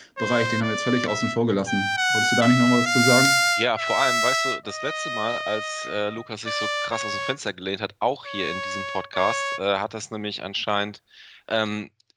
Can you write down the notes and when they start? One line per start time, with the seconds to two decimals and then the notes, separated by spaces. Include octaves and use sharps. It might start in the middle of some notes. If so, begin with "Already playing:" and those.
0.18 C5
0.62 D5
1.07 E5
1.67 G5
1.97 F#5
2.42 E5
2.86 F5
3.77 E5
4.66 D#5
6.46 D5
6.92 C#5
8.26 C#5
9.15 C#5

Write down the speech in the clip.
Bereich. Den haben wir jetzt völlig außen vor gelassen. Wolltest du da nicht noch was zu sagen? Ja, vor allem, weißt du, das letzte Mal, als äh, Lukas sich so krass aus dem Fenster gelehnt hat, auch hier in diesem Podcast, äh, hat das nämlich anscheinend ähm,